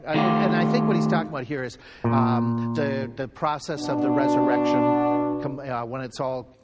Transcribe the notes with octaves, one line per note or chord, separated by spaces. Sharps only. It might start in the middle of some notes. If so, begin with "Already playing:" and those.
D#3 A3 F4 G4
A#2
B2 D4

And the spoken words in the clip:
and, and I think what he's talking about here is um, the, the process of the resurrection uh, when it's all